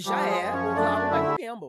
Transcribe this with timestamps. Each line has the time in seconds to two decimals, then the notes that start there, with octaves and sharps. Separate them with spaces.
0.06 F3 G3 G4
0.29 G#3 G#4
0.41 F#2
0.53 C#4 C#5
0.76 A3 D4 D5
1.11 D3 E4 E5